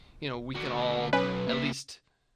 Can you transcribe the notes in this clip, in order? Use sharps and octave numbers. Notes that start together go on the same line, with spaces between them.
D3 F#4
B1 C#4 B4
A#2 E5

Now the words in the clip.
you know we can all at least